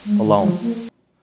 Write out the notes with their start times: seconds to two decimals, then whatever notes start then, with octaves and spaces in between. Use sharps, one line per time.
0.05 G#3
0.24 D#3
0.37 G#3
0.43 F3
0.62 A#3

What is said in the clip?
alone.